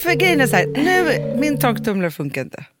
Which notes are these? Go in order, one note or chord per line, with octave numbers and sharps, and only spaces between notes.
D3 A#4
B4
F#3
A#4
D3 G#4
D3 A4
C#4
C#4
A3 A#4
D3 D#5
D5
A3 C#5
C5
C#4 B4
D3
A3